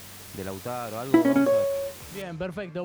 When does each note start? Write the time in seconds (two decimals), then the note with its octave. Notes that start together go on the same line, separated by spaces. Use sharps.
1.14 E4
1.25 C#4
1.36 C#4
1.46 C#5